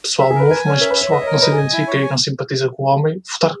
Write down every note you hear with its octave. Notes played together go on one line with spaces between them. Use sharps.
E5
G#4
A#4 B4
B4 G#5
C#4
A#4 E5
B4
E5
C#5
B4 D#5
C#5
A#4
C#5
B4 D#5
G#4
G#5
E4
C#5
G#5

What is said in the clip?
pessoal novo, mas pessoal que não se identifica e não simpatiza com o homem, votar